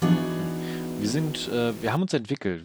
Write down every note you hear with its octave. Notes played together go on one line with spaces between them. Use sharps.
E3 B3 D4 D#4 F#4 G#4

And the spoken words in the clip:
Ja. Wir sind, äh, wir haben uns entwickelt.